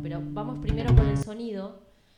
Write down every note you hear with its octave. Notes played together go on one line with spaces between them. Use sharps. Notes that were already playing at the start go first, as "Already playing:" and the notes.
Already playing: D3
D3
C#3
B2
C#3